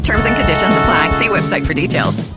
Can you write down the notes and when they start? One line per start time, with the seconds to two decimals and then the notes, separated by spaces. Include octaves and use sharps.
0.12 G#3 A3 D#4 F#4 A4